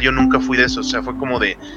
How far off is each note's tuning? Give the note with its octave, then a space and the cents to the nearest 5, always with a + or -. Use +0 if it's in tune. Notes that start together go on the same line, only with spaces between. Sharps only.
C4 -10